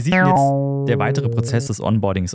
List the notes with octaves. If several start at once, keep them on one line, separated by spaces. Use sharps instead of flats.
F#3
C#3
A#2
C#3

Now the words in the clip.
sieht denn jetzt der weitere Prozess des Onboardings